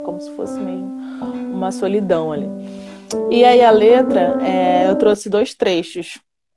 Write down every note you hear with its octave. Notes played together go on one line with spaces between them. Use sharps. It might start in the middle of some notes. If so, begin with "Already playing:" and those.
Already playing: D4
C4
B3
G3
A3
A#3
B3
C4
C#4
C4
C#4
D4
D#4
D4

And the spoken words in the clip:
Como se fosse mesmo uma solidão ali. E aí a letra, é, eu trouxe dois trechos.